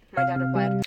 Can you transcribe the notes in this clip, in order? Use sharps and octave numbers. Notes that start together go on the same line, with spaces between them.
C3 F5
C3
G3